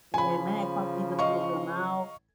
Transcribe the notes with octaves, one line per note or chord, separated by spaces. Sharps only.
C#3 F3 G#5 B5
D#5 F5 C#6